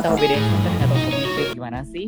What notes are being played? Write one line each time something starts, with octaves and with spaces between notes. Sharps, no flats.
G#4
A2
G2
F2
B2
D#4
C#5
F#4
A#4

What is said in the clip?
tahu BDSM tapi nggak tahu submissive gimana sih?